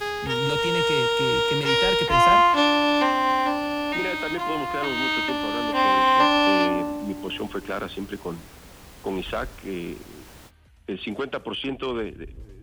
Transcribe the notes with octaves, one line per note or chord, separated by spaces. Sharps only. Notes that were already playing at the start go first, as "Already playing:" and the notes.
Already playing: G#4
A#4
A#4
F4
D4
C4
D4
D#4
F4
D#4
D4
C4
D4